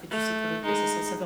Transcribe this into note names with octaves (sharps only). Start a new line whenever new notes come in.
A3
G#3 D#4